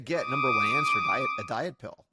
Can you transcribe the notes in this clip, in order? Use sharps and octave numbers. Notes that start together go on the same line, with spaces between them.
D6 D#6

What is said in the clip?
get number one answer diet a diet pill,